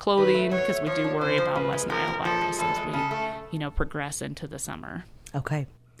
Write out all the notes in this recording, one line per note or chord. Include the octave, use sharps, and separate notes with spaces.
D#3 B4
A3
F#3 C#5
A3
F3 C#5
D4
C#3 C5
F3
C#3 B4
G#3
F3 A#4
E2
F3 A4
G#3
E2 A4
G#3
C#3 A4
A3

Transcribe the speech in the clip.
clothing, because we do worry about West Nile virus as we, you know, progress into the summer. Okay.